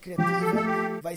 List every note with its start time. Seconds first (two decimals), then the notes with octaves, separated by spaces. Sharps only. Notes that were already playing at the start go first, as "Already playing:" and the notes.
0.18 F3 G4
0.41 A4
0.53 A3 A4
0.65 G4